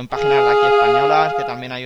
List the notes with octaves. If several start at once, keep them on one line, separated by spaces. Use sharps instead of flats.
G#4 F5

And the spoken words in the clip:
en páginas de aquí españolas, que también hay